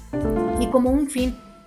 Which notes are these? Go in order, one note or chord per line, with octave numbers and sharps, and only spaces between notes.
C3 D4 D5
A3 A4
C2 F4
F4